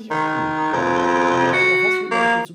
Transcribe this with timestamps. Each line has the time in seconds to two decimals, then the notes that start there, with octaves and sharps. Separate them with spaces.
0.10 D#3
0.73 F2
1.53 F#4
2.11 A#3